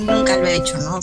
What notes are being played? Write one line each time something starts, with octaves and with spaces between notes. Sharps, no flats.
C4 E5